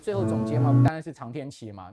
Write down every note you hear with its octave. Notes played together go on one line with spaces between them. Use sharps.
A2
B2 C#4